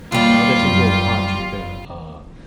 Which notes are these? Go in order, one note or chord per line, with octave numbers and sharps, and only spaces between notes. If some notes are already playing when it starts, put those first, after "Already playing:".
D#2 G3 F4
F#2